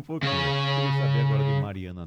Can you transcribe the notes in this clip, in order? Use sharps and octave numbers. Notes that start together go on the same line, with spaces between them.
C#3 C#5